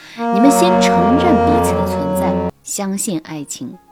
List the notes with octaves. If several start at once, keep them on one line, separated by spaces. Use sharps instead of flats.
A#3
F#3
A#3
F2
A#3
F2
F#3
F#3
F2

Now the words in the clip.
你们先承认彼此的存在，相信爱情，